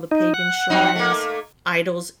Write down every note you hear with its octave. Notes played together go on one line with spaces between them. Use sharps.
D#4
F#5
F#3 C4 D#4
A3 A#3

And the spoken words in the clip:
the pagan shrines, idols,